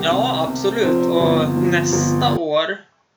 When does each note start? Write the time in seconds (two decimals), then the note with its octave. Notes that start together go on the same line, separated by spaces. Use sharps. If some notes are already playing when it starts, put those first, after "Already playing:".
Already playing: C2 D#3 G4
0.11 C3
0.47 C3
0.83 F3 C4
1.20 G1
1.56 F3
1.93 G1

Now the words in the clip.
ja absolut. Ja. Och nästa år